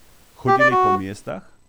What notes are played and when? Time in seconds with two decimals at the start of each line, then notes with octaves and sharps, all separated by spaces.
0.47 G4
0.59 D5
0.71 F#4